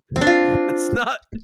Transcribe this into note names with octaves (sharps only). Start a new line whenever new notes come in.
C4
D4
F4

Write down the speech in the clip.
It's not.